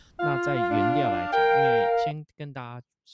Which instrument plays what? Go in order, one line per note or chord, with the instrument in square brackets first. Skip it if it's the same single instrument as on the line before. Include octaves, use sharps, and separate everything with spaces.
[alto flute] F4 [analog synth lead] F5
[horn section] D4
[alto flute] A#4 [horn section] G5